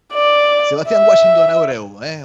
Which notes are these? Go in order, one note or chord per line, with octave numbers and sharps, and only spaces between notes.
D5
E5